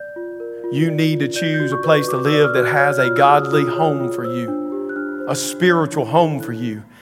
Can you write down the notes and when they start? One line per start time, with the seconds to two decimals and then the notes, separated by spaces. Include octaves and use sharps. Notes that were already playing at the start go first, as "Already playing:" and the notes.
Already playing: D5 G6
0.16 F4
0.40 A#4
0.64 F4
0.88 D5
1.12 F4
1.36 D5 G6
1.54 G6
1.60 F#4
1.72 C#6
1.84 B4
1.90 C#6
2.08 F#4 D6
2.26 E6
2.32 D5
2.44 F6
2.56 F#4
2.62 F#6
2.80 C#5 F6
2.98 F6
3.04 F4
3.16 E6
3.28 G#4
3.34 D#6
3.52 F4 D#6
3.76 C#5
4.00 F4
4.24 C5 E6
4.48 D4
4.72 G4
4.89 F#6
4.96 D4 F6
5.20 C5
5.44 D4
5.69 C#5
5.92 E4
6.16 A4
6.40 E4 F#6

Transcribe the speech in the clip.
You need to choose a place to live that has a godly home for you a spiritual home for you,